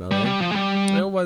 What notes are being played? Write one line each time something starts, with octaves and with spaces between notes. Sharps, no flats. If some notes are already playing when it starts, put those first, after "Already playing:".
G3
G3
F3
G#3
G3